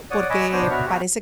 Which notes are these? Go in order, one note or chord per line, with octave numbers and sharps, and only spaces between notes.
C#5 D5 F#5 D#6
D#5 G#5 B5 D6 E6
B3 D4 C5 C#5
B3 F#4 E5 C#6 F6
G4